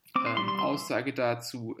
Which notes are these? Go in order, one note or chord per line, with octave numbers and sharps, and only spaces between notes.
C4 D6
C6
G3 C6
C6
E3 C6